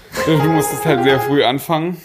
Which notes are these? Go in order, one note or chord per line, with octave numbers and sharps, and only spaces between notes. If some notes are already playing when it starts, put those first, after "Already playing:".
C5
A#4
G#4
G#4
G#4
F4
G4
G#4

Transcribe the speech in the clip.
Du musstest halt sehr früh anfangen.